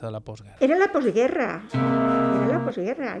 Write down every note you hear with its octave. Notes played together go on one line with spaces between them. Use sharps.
C3 G#3 A#3 B4 E5